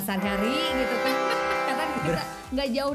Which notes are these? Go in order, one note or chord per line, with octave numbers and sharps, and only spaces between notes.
E3 G3 C4 E4 G4